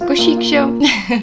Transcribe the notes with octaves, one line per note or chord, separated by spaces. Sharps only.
F4
A#3
F4
A#3